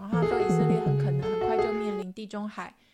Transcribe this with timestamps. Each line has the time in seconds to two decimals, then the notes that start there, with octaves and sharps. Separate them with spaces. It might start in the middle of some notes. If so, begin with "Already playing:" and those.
0.13 E3 A4
0.22 G#4
0.31 F#4
0.40 G#4
0.49 E3
0.60 D#3
0.70 E3
0.86 C#3
1.22 A4
1.41 F#4
1.59 G#4